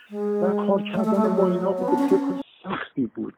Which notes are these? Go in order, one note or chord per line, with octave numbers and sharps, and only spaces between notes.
G#3
A3
A3
A3
F#3
F#3
B3
D4
C#4
C#4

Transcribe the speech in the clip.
و کار کردن با اینا خب بسیار کار سختی بود.